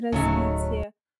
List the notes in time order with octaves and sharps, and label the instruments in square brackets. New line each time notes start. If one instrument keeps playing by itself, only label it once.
[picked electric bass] D1 [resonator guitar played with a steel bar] C#3 F#3 A3 [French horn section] D#4 C#5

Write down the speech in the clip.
развития,